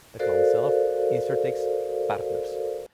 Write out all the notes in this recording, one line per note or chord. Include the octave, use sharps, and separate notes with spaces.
F#4 A4 A#4 C5 D5 F5